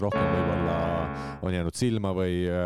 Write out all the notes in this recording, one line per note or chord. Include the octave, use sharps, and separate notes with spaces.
C#2 A3 C#5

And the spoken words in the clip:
rohkem võib-olla on jäänud silma või,